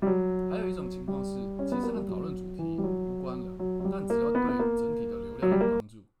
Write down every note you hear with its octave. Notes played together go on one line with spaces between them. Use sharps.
G3
F#3
G3
C#4
B3
A#3
G3
F#3
E3
G3
F#3
F#3
F#3
G3
A#3
B3
B3
A#3
F#3
G3
A#3